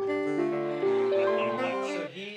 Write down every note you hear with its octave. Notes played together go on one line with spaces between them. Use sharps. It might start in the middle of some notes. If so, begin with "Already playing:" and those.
Already playing: G4
D4
D3
A3 F4
D3
D4
A#2 G4
C4 G4
A#2 D5
A3 C6
A#2 C6
C4
G3
D4